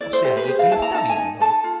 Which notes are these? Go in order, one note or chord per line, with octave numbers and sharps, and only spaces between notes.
E4 D5
C5
G4 C5
B4
G#4 C5
F5
E4 A5
A#5
D#4 A5
G#5
D#4
A4 A5
F4